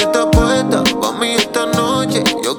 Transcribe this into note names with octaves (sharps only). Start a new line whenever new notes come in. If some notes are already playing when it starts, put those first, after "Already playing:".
Already playing: F#2 D#4 G#4
D#3 F#3
C4
A#2 C4
F#3
G#2
D#3 F#3
G#2
F3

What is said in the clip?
estás puesta pa' mí esta noche. Yo